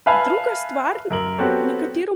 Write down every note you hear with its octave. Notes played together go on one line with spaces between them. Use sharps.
B4 E5 F5 G#5 A5 B5
F#2 A#4 F#7
B3 C4 F#4 G4 A4 C#5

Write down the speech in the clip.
Druga stvar, na katero